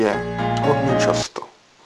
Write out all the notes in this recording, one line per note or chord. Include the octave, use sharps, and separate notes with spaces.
A#1 G#4
A#2 G#3 F4
A#1 C#4 C#5
A#2 G#3 D#4 D#5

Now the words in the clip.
je hodně často.